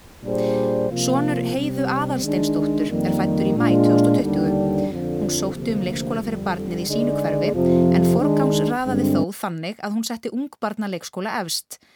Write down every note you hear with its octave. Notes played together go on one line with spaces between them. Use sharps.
A#2 G3 D4 G#4 C5
C3 F3 A#3 F4
C3 G3 C4
D#3 G#3 D4
F2 D#3 G3 A#3
A#2 G#3 D4 F4
D#2 D3 G3 D4
F2 D3 F3
D2 C3 F3 A#3
F2 D3 G3
D3 G#3 D#4 G#4 D5
F2 C3 F3
D#3 G#3 D4
G2 D3 G#3 C4